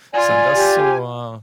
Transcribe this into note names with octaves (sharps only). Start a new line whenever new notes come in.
F4 D5 G#5
G4